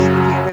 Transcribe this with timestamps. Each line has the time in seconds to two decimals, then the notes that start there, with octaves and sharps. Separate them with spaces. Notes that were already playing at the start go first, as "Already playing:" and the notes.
Already playing: F#2 C#3 F#3